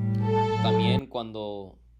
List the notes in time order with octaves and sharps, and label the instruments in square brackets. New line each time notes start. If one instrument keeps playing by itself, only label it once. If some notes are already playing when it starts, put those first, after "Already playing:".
Already playing: [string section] A2 G3
A4
A2 F#3